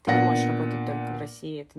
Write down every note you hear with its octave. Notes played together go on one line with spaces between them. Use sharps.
A#2 B3 D4 F#5 A#6